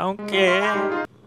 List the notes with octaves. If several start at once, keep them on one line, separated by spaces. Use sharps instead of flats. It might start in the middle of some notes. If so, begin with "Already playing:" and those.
G#3
G3 F4 C7
E5 C6 C#6 F6
G#5 B5 C6 D6 G6
G3 D#4 G4
D#4 F4 G#4